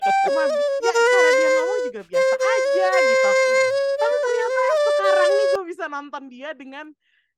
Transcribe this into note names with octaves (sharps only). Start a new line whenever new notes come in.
G5
C#5
D#5
D5
C#5
A#4
A#4
B4
C5
B4
C5
C5
C#5
C5
C#5
D5
B4
C5
D#5
D5
D5
C#5